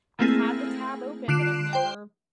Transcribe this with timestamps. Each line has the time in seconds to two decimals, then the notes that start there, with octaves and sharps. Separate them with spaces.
0.19 A3 A#3 C4 E4 G#4
1.28 D3 F4 F#6 C7 D7 E7
1.73 C5 G5